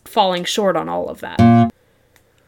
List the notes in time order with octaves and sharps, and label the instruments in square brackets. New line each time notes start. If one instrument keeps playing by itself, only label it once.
[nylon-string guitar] A#2